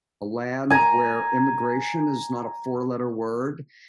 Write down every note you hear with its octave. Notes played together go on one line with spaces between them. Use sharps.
G#5 A#5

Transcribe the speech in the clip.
a land where immigration is not a four letter word.